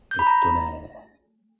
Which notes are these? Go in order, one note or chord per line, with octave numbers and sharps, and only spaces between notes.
G6
B5
A#5